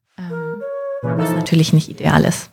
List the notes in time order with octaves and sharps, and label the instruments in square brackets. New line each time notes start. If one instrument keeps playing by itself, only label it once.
[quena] A#4
C#5
[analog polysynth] A#2 C#3 E3 [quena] B4
[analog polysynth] E3 F3 A4 [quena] D#4